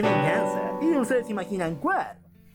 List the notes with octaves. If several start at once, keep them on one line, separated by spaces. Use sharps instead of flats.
F#3 G3 B3 D4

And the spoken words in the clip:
venganza. Y ustedes imaginan cuál.